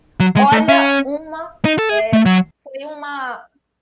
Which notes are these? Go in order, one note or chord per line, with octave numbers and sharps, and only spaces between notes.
F#3
G#3
A3
C#4
D#4
A4
G#4
A3
F#3